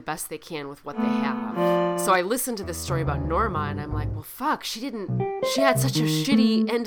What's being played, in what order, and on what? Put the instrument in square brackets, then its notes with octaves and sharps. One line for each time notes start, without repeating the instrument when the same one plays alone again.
[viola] A3 B3
F3 D5
[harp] E2
F#1 C2
[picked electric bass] D#2 [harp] D5 G#5
[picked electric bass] C#2
G2
[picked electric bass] A#1 [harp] G#2
[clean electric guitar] B1
G4
C5
E5
C2
D#3
A3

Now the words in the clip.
best they can with what they have. So I listened to this story about Norma and I'm like, well, fuck, she didn't, she had such a shitty end